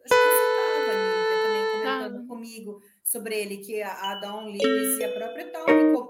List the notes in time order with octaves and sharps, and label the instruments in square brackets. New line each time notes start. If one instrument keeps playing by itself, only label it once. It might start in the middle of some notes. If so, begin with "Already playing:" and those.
[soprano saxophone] A4 [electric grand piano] B4
[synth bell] F#7
C4 A4 C#5
B4
[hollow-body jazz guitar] D#4 A#4 C#5